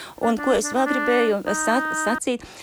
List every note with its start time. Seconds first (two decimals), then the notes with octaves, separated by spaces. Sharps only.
0.22 D4
0.38 D4
0.64 D4
0.75 D#4
0.86 D4
1.47 D#4